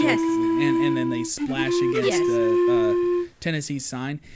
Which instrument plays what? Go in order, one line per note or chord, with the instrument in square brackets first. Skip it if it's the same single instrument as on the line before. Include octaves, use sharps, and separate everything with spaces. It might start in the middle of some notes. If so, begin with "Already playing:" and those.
Already playing: [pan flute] E4
D4
C4
E4
F4
A4
G4
F4